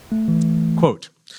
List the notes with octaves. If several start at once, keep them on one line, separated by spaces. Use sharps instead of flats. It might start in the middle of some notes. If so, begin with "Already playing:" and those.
A3
E3